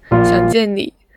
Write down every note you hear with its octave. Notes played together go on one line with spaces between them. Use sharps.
A#1 A#2 F4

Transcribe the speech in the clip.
想见你、